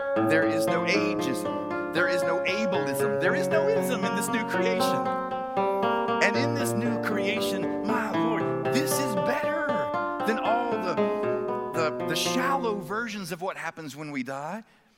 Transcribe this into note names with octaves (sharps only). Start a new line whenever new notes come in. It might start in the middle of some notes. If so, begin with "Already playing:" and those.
Already playing: C#4
A2
A2
F3
G#2
F3
D4
F4
C#4
F4
C#4
C#3
C#3
F#3
C#3
F#3
A#3
A#3
F#3
C4
C4
C4
G3
A#3
A#3
A#2
A#2
D3
G2
G2
D3
A3
E3
C3
C3
D4
D4
D4
D4
F4
C4
F4
A3
G#3
B2
B3
B2
F3
F3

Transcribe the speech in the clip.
there is no ageism, there is no ableism, there is no ism in this new creation. And in this new creation, my Lord, this is better than all the, the, the shallow versions of what happens when we die.